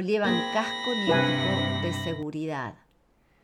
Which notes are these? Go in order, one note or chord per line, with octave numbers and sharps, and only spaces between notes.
A#3 C4 G#4 B5 A#6
G2 C3 E4 B4 G#5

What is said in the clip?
llevan casco ni equipo de seguridad.